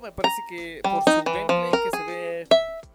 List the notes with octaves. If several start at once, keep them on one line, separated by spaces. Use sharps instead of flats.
A#5
G3
D#4
E3
F3
A#4
G#4
E5